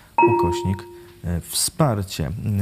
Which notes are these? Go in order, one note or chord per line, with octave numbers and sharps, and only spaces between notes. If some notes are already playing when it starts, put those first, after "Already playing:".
F4 A#5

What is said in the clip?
ukośnik wsparcie, e,